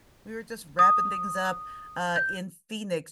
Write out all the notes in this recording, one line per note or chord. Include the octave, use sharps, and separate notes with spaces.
D#6
G6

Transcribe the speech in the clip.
we were just wrapping things up uh, in Phoenix.